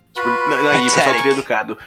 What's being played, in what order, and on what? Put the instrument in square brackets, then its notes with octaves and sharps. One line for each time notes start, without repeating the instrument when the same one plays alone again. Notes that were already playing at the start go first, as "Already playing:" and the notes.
[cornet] F4 [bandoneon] F#4 B5 [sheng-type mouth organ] B4
[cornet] F#5
[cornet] A#4 [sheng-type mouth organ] G#5 C#6